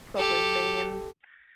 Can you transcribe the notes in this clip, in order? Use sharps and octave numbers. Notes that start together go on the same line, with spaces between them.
G4 A4